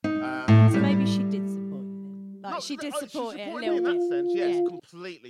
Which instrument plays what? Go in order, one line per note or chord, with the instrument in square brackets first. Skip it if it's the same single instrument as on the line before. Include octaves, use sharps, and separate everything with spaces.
[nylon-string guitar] D#4
A2
G3
[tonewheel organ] F4